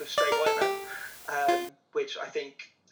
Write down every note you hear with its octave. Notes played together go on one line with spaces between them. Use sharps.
D5
A#4
A4
G4
F4